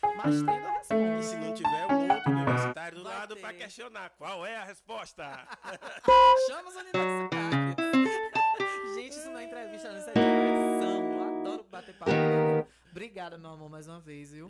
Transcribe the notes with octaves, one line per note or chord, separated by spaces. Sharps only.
G#4
D3
G#4
A3
A5
C#4
F#5
C#3
B2
C5 B5
F#3
E3
C#3
E4
C4
A4
A5
G4
A#3 D#4 E4 F#4
D#3 A#3 B3 G4 A#4